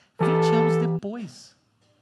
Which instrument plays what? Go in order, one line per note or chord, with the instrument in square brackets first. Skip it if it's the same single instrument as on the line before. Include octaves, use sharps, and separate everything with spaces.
[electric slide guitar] E3 G4 [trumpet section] A4